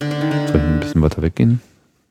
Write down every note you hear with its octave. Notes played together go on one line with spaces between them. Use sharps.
D3
D4
D#3
D3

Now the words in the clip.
Soll ich ein bisschen weiter weggehen?